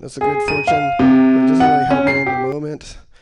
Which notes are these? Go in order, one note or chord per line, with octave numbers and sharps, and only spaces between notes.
G#4
D#7
F5
C3
F#5
C#4
C7
G4